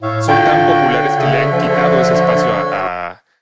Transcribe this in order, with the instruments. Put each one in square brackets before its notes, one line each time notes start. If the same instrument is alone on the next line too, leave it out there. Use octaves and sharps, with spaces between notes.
[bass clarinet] A2 [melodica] C#5 E5 F5
[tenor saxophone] D3 [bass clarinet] F4 [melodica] F#4 C#5 [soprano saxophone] G5
[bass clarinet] C#3 [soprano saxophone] E5
[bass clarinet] F3